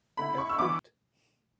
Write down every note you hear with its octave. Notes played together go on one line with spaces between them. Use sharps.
D3 A3 E4 B5
C#6
E6
E3 B3 D4 D6